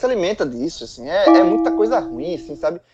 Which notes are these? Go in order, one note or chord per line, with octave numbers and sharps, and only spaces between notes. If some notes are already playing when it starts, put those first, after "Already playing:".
E4 D#5 F5 G#5 D6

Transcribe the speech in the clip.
se alimenta disso, assim. É, é muita coisa ruim, assim, sabe?